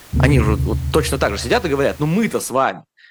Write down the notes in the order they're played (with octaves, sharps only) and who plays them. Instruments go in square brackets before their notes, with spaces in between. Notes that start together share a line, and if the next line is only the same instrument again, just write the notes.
[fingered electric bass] D#1 C#2 C3 A#3